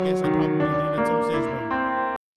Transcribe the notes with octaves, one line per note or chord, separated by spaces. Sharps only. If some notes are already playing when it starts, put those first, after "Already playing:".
Already playing: F#3
D#3
D4
A#3
E4
C4